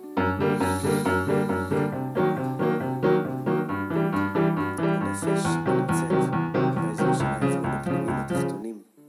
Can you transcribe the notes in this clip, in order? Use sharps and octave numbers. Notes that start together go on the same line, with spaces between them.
F#2
D3 G3 A#3
F#2
D3 G3 A#3
F#2
D3 G3 A#3
F#2
D3 G3 A#3
C3
D#3 F#3 A#3
C3
D#3 F#3 A#3
C3
D#3 F#3 A#3
C3
D#3 F#3 A#3
G2
E3 G3
G2
E3 G3
G2
E3 G3
G2
E3 G3
E2
C3 D#3 F#3
E2
C3 D#3 F#3
E2
C3 D#3 F#3
E2
C3 D#3 F#3
C#2
C#3 F3
C#2
C#3 F3
C#2
C#3 F3